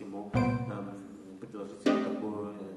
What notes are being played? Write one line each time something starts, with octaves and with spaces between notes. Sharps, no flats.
C2 A#2 B3 C5 D7
A3 C4 D4 G4 D5 D#5